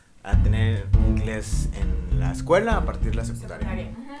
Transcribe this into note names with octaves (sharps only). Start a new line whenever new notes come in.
G2
A2
D3
D#3
C3
D#3
A#2
A2